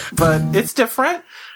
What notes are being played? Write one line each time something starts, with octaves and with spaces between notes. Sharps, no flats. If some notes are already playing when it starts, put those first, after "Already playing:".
D#3 E3 G3 A#3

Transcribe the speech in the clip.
but it's different.